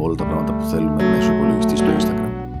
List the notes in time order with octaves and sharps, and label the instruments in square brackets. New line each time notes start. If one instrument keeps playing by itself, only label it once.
[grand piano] G3 [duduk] A3
[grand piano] F#3
F#3
D#3
F#3